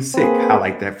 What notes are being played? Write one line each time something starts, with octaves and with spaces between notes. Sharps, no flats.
A#3 C4 G#4 B4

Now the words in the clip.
sick? Highlight that